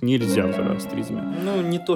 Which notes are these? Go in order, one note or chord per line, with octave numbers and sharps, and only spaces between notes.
G3 C#4 A#4
C5
C#5
G3 C#4 E5
F3 G#3 C#4
G3 C#4 E5
E5
F3 C4 E5
F5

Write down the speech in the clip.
нельзя в зороастризме. Ну, не то